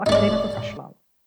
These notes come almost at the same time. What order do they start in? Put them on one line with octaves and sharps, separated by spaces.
D#4 A3 D5 G#3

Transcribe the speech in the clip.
a každý na to kašlal,